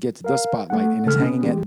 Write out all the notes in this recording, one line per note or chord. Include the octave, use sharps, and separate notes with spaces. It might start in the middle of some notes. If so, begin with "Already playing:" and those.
A#4 F5
A3 F#5
C#3 A4 F6
B3 C#4
E3 G#3 G4